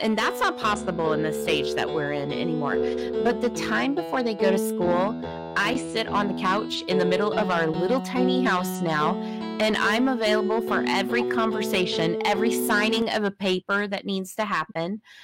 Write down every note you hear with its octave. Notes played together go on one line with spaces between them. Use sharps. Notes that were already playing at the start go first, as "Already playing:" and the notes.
Already playing: D4
B3
D2
D2
D2
D3
B3
D2
A3
E3
E3
A3
E2
E2
E3
E2
E4
D3
F#3
F#3
F#3
F#3
A3
E4
A3
F#4
B2
B2
A3
A3
B2
A3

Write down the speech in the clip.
And that's not possible in the stage that we're in anymore. But the time before they go to school, I sit on the couch in the middle of our little tiny house now and I'm available for every conversation, every signing of a paper that needs to happen.